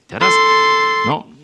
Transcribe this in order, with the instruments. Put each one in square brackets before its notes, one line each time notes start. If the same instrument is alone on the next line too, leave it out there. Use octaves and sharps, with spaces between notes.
[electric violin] A4 C6